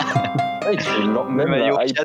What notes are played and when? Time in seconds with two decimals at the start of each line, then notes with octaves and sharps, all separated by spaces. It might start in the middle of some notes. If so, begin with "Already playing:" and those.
Already playing: G#2 G3 C4
0.11 D#5
0.15 F5
0.38 F5
0.62 D#5
0.85 G#2 G3 C4